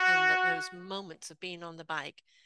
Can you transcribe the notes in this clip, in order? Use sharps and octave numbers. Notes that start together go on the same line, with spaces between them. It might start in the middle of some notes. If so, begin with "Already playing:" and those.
Already playing: F#4